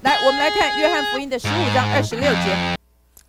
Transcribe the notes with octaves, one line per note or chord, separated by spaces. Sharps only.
G#4
G#2
F2